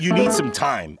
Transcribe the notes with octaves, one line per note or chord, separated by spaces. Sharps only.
A3
B3
A3
G#4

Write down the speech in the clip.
You need some time.